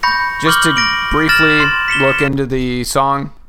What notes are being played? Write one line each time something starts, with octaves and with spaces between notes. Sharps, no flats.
B5 C#6 G6 A#6 C#7
C#6 D6 F6 G6 F#7 G7
A#6 D7 F#7
F6 A6 A#6 E7 F#7
C6
B6 C#7 E7 G7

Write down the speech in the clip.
just to briefly look into the song,